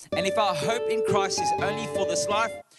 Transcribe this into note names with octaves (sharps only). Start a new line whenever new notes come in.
D5
A4
G4
G#5
D3
D5
F5